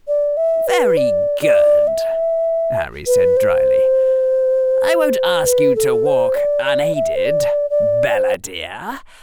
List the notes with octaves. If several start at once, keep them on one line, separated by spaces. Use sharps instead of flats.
D5
E5
B4
D5
D5
E5
B4
C5
B4
A4
C5
D5
D5
E5
C5
D5
D5
D5
C5